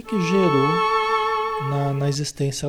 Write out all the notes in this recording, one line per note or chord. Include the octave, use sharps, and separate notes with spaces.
A4 C#6